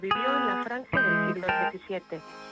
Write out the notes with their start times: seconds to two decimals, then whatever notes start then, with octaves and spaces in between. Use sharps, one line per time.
0.11 B3 G#4
0.93 E3 G#3 G6
1.49 G#3 A#4 G5 A5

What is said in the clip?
vivió en la Francia del siglo XVII.